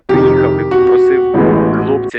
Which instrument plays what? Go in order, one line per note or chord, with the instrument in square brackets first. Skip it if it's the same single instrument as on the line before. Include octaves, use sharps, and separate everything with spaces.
[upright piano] F2 C3 D#3 [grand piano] G4
[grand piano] F#4
[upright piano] A1 A2 E3 G#3 B3